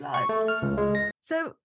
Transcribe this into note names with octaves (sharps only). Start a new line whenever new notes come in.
C#6
A3
F6
C#2
G#3
A#6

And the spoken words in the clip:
life so